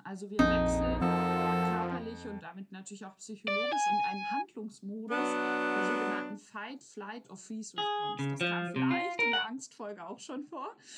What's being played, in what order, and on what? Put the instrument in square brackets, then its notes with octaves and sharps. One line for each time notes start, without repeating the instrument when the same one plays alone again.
[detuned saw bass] A#1 [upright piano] F2 [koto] D#4
[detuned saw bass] F3 [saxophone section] F#4 A4 A#4
[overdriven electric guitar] D5
G#5
[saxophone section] F#3 B3 D4
[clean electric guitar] G#4
C#3
F3
C3
F4
A#4
F#5